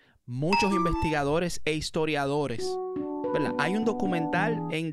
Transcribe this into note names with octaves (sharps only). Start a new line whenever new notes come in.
G#5 A#5
E4 D6
A5
F#4
D4
B4
B3
B3
D4
E3
G#4